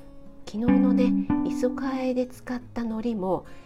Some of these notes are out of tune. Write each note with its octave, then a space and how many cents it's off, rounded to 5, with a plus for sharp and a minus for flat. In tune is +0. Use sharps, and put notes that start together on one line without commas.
G3 +0 C#4 +0
B3 +30 D4 +0